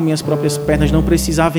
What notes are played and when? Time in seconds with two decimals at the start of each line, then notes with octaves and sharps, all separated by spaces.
0.23 D3
0.65 C2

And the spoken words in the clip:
minhas próprias pernas, não precisava